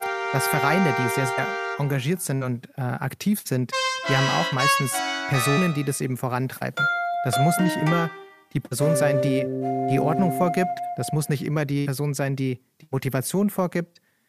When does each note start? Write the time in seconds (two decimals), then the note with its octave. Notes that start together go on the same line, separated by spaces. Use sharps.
0.01 G4 A#4 F5 G5
3.73 C5
4.04 C#4 E4 C5 E5 B5
4.58 C#5
4.93 C#4 E4 F#5
5.33 A3 D5 E5 G5 D#6
6.77 F5
7.33 F5
7.59 D#4
7.86 G4
8.79 C3 D5
9.62 F5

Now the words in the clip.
dass Vereine, die sehr, sehr engagiert sind und äh, aktiv sind, die haben auch meistens Personen, die das eben vorantreiben. Das muss nicht immer die Person sein, die die Ordnung vorgibt. Das muss nicht immer die Person sein, die die Motivation vorgibt.